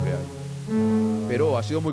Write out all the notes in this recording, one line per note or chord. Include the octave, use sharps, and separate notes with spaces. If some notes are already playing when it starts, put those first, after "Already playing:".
Already playing: F2 C#3
G#2 A3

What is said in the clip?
que hay. Pero ha sido muy